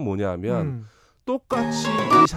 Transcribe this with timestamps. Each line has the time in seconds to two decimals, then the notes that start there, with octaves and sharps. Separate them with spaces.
1.53 D#2 G#5 A#5
1.84 C5 C#5 C#6
1.98 E4 C#5
2.10 D#4 E4 F#4 A#5 D6